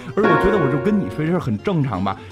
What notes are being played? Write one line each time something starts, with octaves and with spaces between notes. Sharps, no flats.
F4 F#4 A#4 C#5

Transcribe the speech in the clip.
而且我觉得我就跟你睡，这事很正常吧。